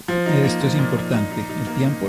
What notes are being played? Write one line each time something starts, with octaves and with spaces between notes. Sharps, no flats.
F3
D#4
A#3
F3
A#2
A#2
D#4
D#4
D#4
A#3
D#4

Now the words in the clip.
esto es importante. El tiempo